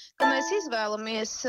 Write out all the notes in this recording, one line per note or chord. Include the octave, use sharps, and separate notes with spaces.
E4 A5